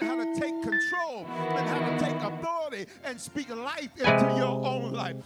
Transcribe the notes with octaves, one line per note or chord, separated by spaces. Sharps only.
E4
A6
D#3 E3 B3 E4 F#4
C3 G#3 B4 G#5